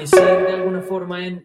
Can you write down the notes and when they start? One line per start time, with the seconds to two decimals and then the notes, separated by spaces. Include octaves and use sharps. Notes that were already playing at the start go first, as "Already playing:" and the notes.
0.13 F#4 C#5